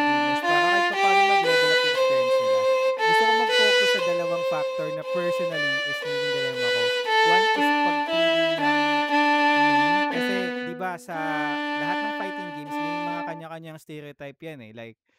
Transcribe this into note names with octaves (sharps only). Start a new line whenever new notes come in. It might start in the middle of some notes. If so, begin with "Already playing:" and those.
Already playing: D4
F4
G4
B4
C5
A4
B4
C5
C5
D5
B4
B4
A4
D4
E4
D4
D4
B3
D4
D4